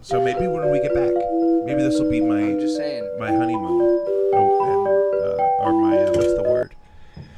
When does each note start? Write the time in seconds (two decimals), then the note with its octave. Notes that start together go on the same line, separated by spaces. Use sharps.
0.10 G4 F5
0.37 F#4 B4
0.62 F#4 D5
0.90 F4 B4
1.16 F5
1.29 E4
1.42 B4
1.69 D#4 D5
1.95 B4
2.21 F5
2.47 B4
2.75 D5
3.01 B4
3.27 E4 G5
3.54 B5
3.67 F4
3.80 D5
4.06 G4 B4
4.33 G5
4.60 B5
4.85 D5
5.13 B4
5.39 G5
5.65 E4 B5
5.92 F#4 D5
6.05 F#4
6.10 F4
6.19 B4
6.44 F#4 D#5